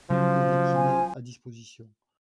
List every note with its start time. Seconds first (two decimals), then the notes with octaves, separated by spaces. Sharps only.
0.10 C#3 F3 F#3
0.75 G#5